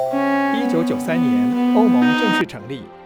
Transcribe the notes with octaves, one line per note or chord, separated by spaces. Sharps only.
C#4
B3
B3
B3
D#4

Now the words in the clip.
一九九三年，欧盟正式成立，